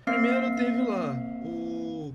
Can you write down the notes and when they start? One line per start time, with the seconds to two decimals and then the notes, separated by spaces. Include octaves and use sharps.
0.07 A#3 C4 F5 C7